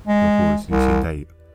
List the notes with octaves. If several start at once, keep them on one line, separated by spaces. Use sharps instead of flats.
G#3
C2